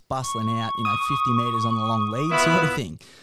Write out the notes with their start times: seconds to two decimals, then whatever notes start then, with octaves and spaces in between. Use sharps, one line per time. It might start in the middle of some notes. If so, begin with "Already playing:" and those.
0.21 C#6
0.85 D#6
2.31 B3 E4 F4 B5